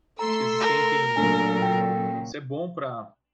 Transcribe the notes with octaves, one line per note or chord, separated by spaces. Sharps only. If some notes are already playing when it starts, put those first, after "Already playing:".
A3 A4 A#5 C6 E6
A#4
A#2 C#3 F#3 A3 D4 A4 G#5
G5 A#6